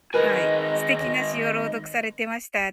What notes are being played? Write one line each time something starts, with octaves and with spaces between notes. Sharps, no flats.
D#3 G#3 A#4 B4 D#5 G#5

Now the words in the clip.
はい。素敵な詩を朗読されてました。